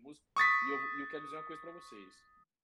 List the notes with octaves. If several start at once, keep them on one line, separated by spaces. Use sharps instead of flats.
C#6 D#6 A6 B6